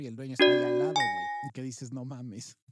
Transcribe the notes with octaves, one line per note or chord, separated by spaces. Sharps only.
D4 F#4 D5
G#5 A#6